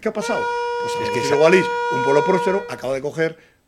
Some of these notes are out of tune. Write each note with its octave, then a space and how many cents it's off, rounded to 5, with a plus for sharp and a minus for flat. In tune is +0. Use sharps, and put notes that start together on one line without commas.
A#4 +45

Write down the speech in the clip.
¿Qué ha pasado? Pues es que Gualís, un pueblo próspero, acaba de coger